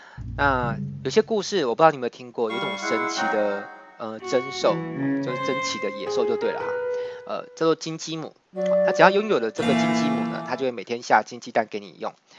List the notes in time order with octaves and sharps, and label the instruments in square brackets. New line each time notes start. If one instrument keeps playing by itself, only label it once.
[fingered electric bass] A#1 F#2
C#3 G3 G#3
[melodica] G3 F5 C#6
G#3 E4 F#5
F#3 C4 D#4 F#4
[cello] F#4
E3
C#3
C5
[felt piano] G#4
A#4
B4
[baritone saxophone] F#3 [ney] D5
[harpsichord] A#2 F5 [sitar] E3 A3